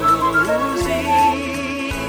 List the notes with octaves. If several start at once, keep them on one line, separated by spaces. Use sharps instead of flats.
E6
C6
F6
D#5
C#6
F4
E5
A5